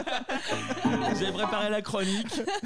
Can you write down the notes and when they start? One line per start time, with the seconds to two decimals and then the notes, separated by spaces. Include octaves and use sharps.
0.51 A1 D6
0.84 F2 A#2 D3 A#5
1.05 F1 G#3 D4 B4 G5 A#6
1.43 F#5 G#5 B5 C#6 D#6